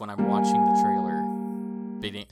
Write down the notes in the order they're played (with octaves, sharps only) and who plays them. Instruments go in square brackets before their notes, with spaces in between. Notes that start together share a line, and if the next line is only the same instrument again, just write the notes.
[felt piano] G3 A#3 [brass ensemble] G#5